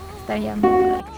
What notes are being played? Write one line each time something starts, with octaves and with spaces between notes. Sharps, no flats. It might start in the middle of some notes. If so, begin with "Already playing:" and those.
F#4